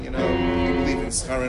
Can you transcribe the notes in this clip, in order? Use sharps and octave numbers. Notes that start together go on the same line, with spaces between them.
F2 F#3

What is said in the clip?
you know, we believe in schar